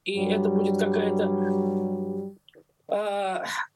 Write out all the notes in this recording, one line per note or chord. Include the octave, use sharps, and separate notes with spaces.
G2 F#3 G3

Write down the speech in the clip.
И это будет какая-то э,